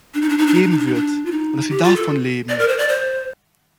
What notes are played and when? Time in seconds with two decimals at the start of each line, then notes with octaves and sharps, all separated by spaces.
0.14 D4
0.22 D#4
0.29 D4
0.38 D#4
0.47 D4
0.54 D#4
0.63 D4
0.71 D#4
0.79 D4
0.86 D#4
0.94 D4
1.25 F4
1.32 D#4
1.70 G4
1.83 F4
1.96 A4
2.49 D5
2.59 A#4
2.68 C5
2.78 D5
2.88 C5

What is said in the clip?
geben wird und dass sie davon leben.